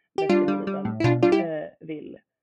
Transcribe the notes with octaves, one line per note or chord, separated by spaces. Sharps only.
G4
G3 D4 F4
G3
G3
A2
E4
B2 D4 F4
G3 D4 F4
E4 G4